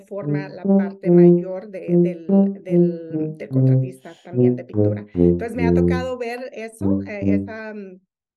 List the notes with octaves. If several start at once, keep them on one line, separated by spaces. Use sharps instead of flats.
D3
G3
F3
F3
G3
F3
D#3
C3
B2
G#2
F2
F2
G2
G2